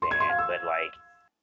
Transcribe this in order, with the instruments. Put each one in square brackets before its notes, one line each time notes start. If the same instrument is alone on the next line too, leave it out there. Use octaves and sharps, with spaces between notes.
[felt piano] C6
G#6
C6
F5
E6